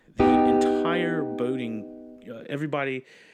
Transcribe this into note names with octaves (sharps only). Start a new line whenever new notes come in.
B3 D#4 G4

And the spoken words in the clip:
The entire boating, uh, everybody,